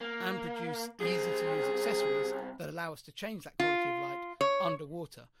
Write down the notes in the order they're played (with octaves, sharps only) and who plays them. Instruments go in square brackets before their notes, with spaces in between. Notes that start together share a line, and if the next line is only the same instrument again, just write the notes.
[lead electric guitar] A#3
[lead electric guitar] C2 C4 [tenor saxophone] G#4
[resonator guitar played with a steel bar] F4
C#5